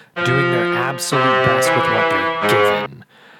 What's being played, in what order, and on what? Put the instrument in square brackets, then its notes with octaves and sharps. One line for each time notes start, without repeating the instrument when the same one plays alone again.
[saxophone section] F3
C3
E3
G#2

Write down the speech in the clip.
doing their absolute best with what they're given.